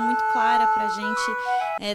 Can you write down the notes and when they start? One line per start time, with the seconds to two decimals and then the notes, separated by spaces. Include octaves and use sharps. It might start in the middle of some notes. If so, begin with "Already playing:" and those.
Already playing: A4 F#6
1.02 B4 E6
1.17 C#6
1.46 F#5
1.60 E5 G#5